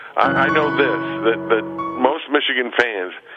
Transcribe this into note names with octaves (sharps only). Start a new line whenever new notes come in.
F#2 C#3 E3 C#4 F#6
F#6
C#6
B5
C#6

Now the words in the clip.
I, I know this that that most Michigan fans,